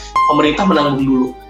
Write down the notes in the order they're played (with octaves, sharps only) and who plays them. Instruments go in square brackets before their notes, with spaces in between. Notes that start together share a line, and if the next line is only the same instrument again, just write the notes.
[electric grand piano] C6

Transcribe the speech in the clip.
pemerintah menanggung dulu.